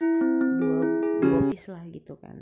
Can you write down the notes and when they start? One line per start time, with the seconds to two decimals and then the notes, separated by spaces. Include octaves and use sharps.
0.01 E4
0.21 C4
0.41 C4
0.62 G#4
0.82 E4
1.03 G#4
1.22 C#3 G4